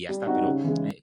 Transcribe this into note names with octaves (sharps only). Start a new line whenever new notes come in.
G3
C4 D#4 F#4
C#3
E3 G#3